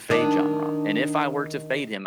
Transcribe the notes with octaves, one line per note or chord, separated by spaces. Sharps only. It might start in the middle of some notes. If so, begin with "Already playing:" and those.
D#3 D4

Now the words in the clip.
fade Jon Rahm. And if I were to fade him,